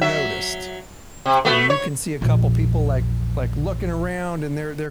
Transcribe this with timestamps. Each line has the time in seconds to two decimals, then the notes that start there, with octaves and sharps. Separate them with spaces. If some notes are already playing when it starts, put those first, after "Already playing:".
0.01 F#3 E5
1.26 C3
1.45 A3 B3 F#4
1.70 C#5
2.21 A#1 E2